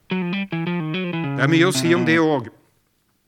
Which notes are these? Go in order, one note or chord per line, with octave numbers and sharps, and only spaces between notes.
F#3
F3
G3
E3
F3
D#3
F#3
F3
E3
C#3
C3
B2
B2
A#2